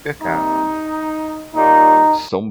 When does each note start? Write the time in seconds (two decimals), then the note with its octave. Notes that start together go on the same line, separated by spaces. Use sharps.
0.21 C3 G3 A#3 D#4
1.55 A#2 G3 A#3 D#4